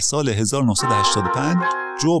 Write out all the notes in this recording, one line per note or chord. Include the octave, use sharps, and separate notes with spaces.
C4 F#4 A4
A#3 C4 G5 G#5
F4 A4 A#4
F#4 C5 G#5